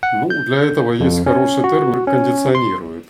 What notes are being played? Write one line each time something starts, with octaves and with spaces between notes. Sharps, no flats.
F#5
G6
F2
C#4
F#4
C#4
C6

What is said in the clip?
Ну, для этого есть хороший термин кондиционирует.